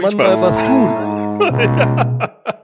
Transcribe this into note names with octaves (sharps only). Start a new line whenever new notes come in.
A2
G#5 A#5
G#2
C#2 B2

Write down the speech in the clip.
man ich mal was. was tun. ja.